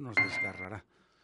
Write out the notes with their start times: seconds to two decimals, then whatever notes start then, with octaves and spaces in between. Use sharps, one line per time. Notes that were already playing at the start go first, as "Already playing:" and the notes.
0.17 C7